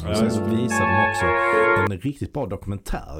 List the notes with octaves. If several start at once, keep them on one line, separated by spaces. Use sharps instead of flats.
G2 A3 F4
C#5 G#5 A5
F4 A#4 C#5
A4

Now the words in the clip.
Ja, och sen så visade de också en riktigt bra dokumentär.